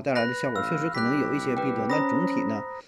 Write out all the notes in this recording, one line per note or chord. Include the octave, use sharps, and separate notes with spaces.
B4 B5 F#6 A#6
A1 F5 E6
C2 G4 F#6 B6
B4 G5
C#4 C5 A#5 B5 D#6 A#6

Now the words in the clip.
带来的效果确实可能有一些弊端，但总体呢。